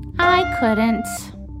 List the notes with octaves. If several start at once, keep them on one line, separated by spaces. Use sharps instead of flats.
F5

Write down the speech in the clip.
I couldn't.